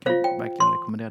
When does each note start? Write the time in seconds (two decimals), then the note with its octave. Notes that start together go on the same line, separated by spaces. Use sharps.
0.06 F4 C5 F5
0.24 G5
0.60 C6